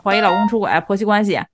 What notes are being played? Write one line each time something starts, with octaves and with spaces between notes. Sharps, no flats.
F5
A#5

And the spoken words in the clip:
怀疑老公出轨，婆媳关系。